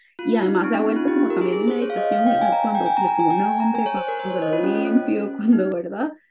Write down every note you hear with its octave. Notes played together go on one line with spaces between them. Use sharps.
F4
D#4
C4
C#4
D#4
F4
G4
A#4
G#4
G#4
C5
C#5
F5
D#5
F5
G5
G#5
A#5
G#5
G5
G#5
A#5
A#5
G#5
G5
A#5
G#5
C#5
C5
A#4
C5
C#5
D#5
F4
C#4
C#4
C#4
C#4
D#4